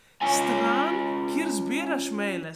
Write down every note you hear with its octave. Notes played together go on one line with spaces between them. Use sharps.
C#4 F4 G#5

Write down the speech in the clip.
stran, kjer zbiraš maile.